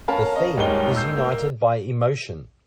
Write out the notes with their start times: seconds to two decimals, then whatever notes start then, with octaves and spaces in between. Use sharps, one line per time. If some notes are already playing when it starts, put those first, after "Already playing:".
0.08 C#4 A#4 F5 A5 B5
0.36 D#5
0.57 G#1 D#2 G3 G#3 C#5 G7
0.96 E6 G6 C7
1.17 A#3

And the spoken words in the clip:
The theme is United by Emotion.